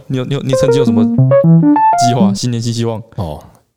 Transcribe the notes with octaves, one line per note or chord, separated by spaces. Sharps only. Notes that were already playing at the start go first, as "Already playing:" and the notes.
C5
A#4
A#3
C3
C#5
E3
D4
A5
F5
G3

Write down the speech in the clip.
你有你有你曾经有什么计划？新年新希望哦，